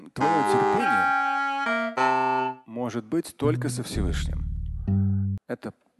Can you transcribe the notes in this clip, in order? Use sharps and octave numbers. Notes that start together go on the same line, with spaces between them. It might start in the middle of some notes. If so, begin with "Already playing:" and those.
G#2
G4
C#4 G5
A#3 E5
C3 A5
B2
D1 A1
G2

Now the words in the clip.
твое терпение может быть только со Всевышним. Это